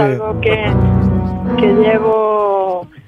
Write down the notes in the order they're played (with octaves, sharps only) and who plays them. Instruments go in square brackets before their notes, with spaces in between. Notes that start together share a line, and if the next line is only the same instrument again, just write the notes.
[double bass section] A1 E2
F#1 C2 F#2 B2 F#3 G3
F#3
D#2 D3 F#3 A#3 B3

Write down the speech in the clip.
algo que, que llevo